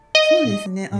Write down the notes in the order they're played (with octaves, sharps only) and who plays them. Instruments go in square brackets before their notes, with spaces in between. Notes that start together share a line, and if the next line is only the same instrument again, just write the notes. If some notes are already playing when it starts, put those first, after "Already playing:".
[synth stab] D#5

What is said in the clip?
そうですね、うん。